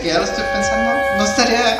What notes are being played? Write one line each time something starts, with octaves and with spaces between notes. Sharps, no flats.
C#5 G5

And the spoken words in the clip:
que ya lo estoy pensando, no estaría...